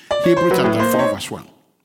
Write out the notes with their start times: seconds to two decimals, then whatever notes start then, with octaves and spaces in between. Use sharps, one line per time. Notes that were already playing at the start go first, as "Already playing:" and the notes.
0.11 D5
0.24 C#5
0.37 C5
0.50 F#3 B4
0.64 A2
0.79 A#3 C5
0.93 D#4
0.99 C#5